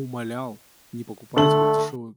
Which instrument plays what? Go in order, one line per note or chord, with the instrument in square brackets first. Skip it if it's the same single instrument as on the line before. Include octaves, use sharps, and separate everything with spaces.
[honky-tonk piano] D3 F#7 [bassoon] A3